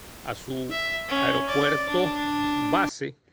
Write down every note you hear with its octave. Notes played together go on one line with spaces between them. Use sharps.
E5
C#4
D5
D4